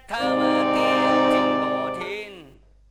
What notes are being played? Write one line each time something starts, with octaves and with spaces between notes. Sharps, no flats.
G#2 C3 C4 D#4 D5